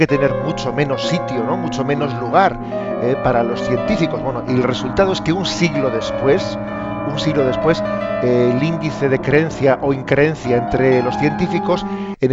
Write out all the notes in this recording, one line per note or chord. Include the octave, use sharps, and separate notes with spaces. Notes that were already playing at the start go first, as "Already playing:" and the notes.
G3 C5
C#5
C5
A#2
A#2
C#5
A#2 C5
B3
A#2
A#2
A#2
G3
D#5
D5
A#2 C#5
D5
G3
D5
B3 C#5
D5
E5
D#3 D#5
A#1
G#2
A#1
A#1
G#2
G#2 D#5
D5
A#1 C#5
D5
G#2
A#1 D5
D5
G#2
C#5
A#1
E5
G#3 D#5
D5
G#3
E5
D#5
F3
E5
G#2
A1
F3
A1
A1
A1
G#2 F5
F#5
F3
G#5
G#3 G5
G#5
G5
G3 G#5
G3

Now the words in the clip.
que tener mucho menos sitio, ¿no? Mucho menos lugar eh, para los científicos. Bueno, y el resultado es que un siglo después, un siglo después, el índice de creencia o increencia entre los científicos en